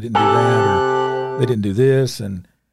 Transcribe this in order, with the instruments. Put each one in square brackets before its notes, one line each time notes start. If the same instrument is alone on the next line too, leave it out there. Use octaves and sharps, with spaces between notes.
[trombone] C3 [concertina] G4 F#6 [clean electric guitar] A4 [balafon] G#5